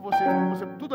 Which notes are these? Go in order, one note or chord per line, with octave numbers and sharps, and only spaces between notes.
G5
F#3 C#4